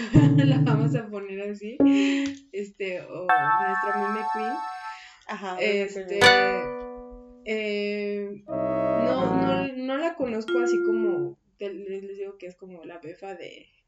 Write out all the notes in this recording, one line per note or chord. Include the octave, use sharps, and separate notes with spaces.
B2 D3 D#3 C#4
C#4
F#5 A5 C#6 E6 G6 A6
B3 D5 F#5
C2 D#4 C#5 D#5 E5
A1 F#3
F4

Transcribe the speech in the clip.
la vamos a poner así, este, o nuestra meme queen. Ajá. Este, eh, no, no, no la conozco así como, les digo que es como la befa de,